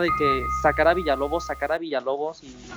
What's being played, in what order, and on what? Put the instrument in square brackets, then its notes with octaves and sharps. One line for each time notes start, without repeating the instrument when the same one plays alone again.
[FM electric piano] C2 D#6 C7